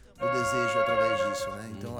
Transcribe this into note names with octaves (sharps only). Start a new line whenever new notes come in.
C#5 F5